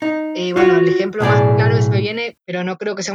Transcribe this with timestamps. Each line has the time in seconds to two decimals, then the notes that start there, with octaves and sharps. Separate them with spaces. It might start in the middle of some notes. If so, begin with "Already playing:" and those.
0.02 D#4
0.56 F4 F#4 C#5
1.20 B1 A2 G#4 D5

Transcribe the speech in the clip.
eh, bueno, el ejemplo más claro que se me viene, pero no creo que sea